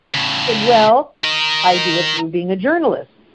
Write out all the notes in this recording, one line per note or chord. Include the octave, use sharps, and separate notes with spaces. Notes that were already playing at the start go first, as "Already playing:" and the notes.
A2 C#3
A#4 D#5